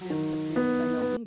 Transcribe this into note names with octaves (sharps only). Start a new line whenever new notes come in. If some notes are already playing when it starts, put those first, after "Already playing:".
Already playing: F#3
D#3
B3
B3